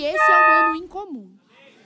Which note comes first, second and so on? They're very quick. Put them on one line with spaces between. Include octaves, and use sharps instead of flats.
D#5 D#6 A5